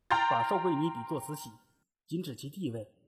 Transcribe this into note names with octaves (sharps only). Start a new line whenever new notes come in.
G5 A#5 C6 F6 G6 A6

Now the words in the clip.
把寿桂尼比作慈禧，仅指其地位，